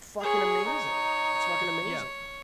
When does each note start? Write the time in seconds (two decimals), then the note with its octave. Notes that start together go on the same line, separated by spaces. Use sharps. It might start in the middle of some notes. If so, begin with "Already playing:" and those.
0.23 G#4 C#5
0.72 D#4